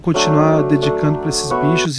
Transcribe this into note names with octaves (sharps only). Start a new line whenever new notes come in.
F#3 A3 D4
A3 D4 A4
B3 F#4 C#5 E5